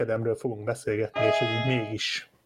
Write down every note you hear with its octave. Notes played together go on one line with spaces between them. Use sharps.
G#4 D#5 E5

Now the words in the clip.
Adamről fogunk beszélgetni, és hogy így mégis